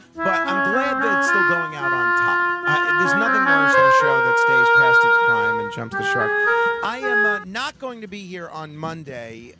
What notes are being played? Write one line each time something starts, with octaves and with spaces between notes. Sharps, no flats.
E4
C#4
C4
C#4
F4
F4
F4
F4
C#4
C4
C#4
C5
A#4
G4
G#4
A#4
G#4